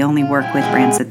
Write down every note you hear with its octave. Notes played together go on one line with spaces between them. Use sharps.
F4
E4 G5 G#5
G#3 B3 G#4